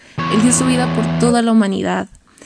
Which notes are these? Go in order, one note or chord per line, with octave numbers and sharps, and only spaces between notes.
E2 C#5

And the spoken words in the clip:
él dio su vida por toda la humanidad.